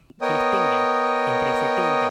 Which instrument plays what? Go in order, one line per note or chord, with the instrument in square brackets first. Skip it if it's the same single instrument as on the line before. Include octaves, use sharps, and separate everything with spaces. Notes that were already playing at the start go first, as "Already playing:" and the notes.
[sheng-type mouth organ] B3 A#4 C#5 D#5 G5 D#6